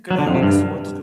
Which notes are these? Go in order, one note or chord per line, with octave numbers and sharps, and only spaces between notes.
F#3
D3
F2
C3
G2